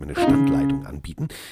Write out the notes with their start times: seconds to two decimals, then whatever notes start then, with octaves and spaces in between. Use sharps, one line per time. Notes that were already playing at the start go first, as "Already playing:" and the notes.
0.17 F4
0.22 D#4
0.27 C#3